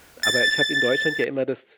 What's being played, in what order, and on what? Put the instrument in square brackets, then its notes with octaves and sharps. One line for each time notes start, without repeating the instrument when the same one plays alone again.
[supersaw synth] A6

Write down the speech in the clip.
Aber ich habe in Deutschland ja immer das,